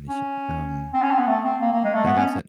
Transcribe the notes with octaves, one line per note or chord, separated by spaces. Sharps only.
C#4
C4
C#4
C4
B3
A3
C4
A#3
A#3
G#3
A3
B3
C#4